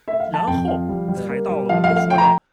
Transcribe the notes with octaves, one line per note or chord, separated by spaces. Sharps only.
A3 E5
F5
F3
A5
F2 G5
F3 F5
G3
G3
A#3
G3
F3 F5
F5
A3
F5
F3 G5
A#5